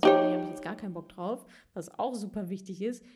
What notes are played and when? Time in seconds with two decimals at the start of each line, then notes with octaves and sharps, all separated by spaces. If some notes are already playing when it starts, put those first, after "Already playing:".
0.03 D#4 G4 C#5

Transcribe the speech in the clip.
so, nee, habe ich jetzt gar keinen Bock drauf, was auch super wichtig ist.